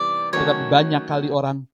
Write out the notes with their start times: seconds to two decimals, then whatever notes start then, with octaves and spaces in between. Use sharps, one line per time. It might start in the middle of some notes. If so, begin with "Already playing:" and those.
Already playing: C3 E3 G3 B3 D5
0.33 D#3 F#3 A3 C#4 F#4 C#5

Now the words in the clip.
Tetapi banyak kali orang